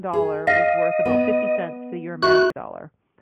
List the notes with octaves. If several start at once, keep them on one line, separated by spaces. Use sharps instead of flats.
G#4
D#5 F5
B3
E4 F#4 F#6